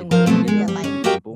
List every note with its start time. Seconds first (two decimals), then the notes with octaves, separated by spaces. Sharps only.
0.11 F3 A#4 C5 F5
0.26 B2 F3 F#3 A3 C4
0.48 G#3
0.68 G3
0.83 C#4 C#5
1.04 F#4 G4 A#4 D#5 F5 G5